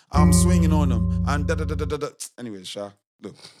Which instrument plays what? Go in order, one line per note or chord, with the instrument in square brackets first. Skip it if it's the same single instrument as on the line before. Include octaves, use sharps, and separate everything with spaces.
[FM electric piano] C2 F#2 F3